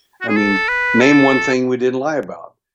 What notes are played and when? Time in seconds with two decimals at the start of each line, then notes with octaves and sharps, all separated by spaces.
0.21 F#4
0.29 G#4
0.36 A4
0.68 B4
1.01 A4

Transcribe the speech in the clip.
I mean, name one thing we didn't lie about.